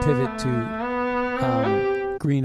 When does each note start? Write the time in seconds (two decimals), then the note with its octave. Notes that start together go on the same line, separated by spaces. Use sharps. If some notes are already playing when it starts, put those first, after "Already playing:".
Already playing: B3
0.25 A3
0.81 B3
1.36 C4
1.65 G4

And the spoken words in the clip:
pivot to um, green